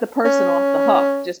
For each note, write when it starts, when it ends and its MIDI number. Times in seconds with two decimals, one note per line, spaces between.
0.25 1.25 61